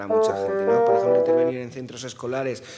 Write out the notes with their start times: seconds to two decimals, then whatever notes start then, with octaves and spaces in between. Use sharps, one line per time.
0.10 A3
0.28 G2
0.48 G3
0.67 A#3
0.87 G3
1.06 E3
1.25 E3